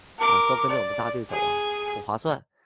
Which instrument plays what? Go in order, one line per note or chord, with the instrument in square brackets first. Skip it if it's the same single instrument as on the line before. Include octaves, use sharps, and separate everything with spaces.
[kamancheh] A#4 D6
D5
G#4 G#5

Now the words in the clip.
啊，都跟着我们大队走啊，不划算。